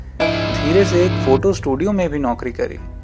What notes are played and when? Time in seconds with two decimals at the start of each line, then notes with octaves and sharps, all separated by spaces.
0.20 G#2 F3 D4 E4 D#5 G#5